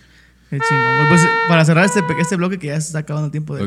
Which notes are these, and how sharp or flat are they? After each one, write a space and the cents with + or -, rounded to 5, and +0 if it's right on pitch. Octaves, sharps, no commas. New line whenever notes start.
A#4 -35
B4 -10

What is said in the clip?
Qué chingón, güey. Pues para cerrar este, este bloque que ya se está acabando el tiempo de la-